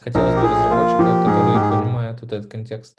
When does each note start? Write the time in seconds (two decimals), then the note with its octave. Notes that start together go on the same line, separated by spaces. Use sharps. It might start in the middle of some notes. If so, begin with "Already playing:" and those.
0.15 A#1 A#4
0.37 G4
0.43 F3 G#4
0.71 A#3 F4
0.99 F3 G4
1.26 G#2 G#4
1.54 G#2 G4
1.62 G#4
1.70 G4